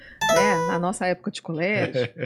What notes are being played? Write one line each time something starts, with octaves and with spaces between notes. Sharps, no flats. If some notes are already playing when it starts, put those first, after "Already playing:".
A5
E5
B4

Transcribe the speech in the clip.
né, na nossa época de colégio,